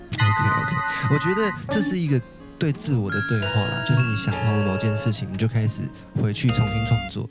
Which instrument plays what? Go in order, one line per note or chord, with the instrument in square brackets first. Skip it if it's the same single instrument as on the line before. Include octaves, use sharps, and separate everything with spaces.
[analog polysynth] A5 C6 D#6 F#6 A#6 B6
C#4 D4 A6
[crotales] F6 G#6
[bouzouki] E3 A#4 [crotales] F7
[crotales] C#6 E7
[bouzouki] C#3 C#4 A4
[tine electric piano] C2 A#3 D#6 [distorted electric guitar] F5